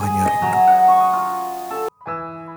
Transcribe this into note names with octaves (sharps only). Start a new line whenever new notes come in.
G#4
D#5
F#3
F#5
C#6
F4
A4